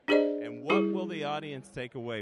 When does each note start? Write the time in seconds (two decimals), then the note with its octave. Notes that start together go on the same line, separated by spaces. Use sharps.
0.08 D4 G4 G#4 C5 D5 D#5
0.70 G3 E4 G4 G#4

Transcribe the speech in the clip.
And what will the audience take away?